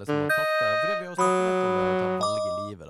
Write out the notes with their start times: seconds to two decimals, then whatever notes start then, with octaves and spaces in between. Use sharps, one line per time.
0.08 D3
0.29 D#5 G6
1.18 F#3 B5 D#6
2.21 D#5 D6